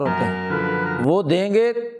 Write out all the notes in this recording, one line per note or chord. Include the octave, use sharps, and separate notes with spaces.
F#2 A#4
D3 F3 B4
A#4